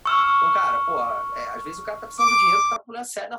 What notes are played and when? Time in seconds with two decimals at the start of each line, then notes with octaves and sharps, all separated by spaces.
0.05 C#6 E6 F6
2.20 D6